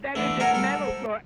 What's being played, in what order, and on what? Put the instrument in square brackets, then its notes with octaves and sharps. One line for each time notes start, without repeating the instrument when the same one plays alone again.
[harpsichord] D3 E3 A3
[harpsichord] A4 A#4 G#5 [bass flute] F#5
[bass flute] G3 [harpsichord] A4
[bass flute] C5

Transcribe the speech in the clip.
Benedict medal for